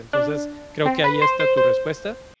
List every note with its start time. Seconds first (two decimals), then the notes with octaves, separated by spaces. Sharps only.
0.13 D4
0.86 C4
1.04 B4
1.22 C5
1.40 C5
1.57 C5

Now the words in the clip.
Entonces, creo que ahí está tu respuesta.